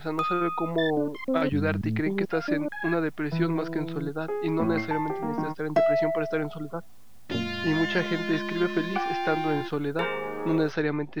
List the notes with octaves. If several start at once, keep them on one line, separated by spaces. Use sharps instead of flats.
D#6
A6
D4
C6
C4
G2
A2
G3
F5
D4
G#5
E3
G#4
A2
C7
A5
G4
A#3
D#3
E5
F#2 A#2 G#3 F4
F#5 G5 D6
D#2 G#2 G#4 A#4 C5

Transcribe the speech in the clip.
sea, no sabe cómo ayudarte y creen que estás en una depresión más que en soledad y no necesariamente necesitas estar en depresión para estar en soledad. Y mucha gente escribe feliz estando en soledad, no necesariamente